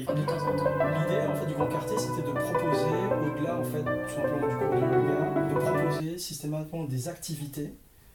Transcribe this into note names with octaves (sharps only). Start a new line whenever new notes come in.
G1 C5
B4
F#2 D3 B4
C5
E5
G1 D5
F#2 D3
B1 B4
B2 B4
B1 D5
B4
B2 G4
A4
B1 C5
B2
B1 D5
B2 C5
A4
G1 G4
F#4
E4
F#4
F#2 D3
G1 E4
B4
E5
D3 D5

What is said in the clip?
Enfin, de temps en temps. L'idée en fait du Grand Quartier, c'était de proposer, au-delà en fait tout simplement du cours de yoga, de proposer systématiquement des activités